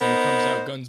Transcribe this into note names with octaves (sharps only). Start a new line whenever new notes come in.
B3 D#4 A#4 C5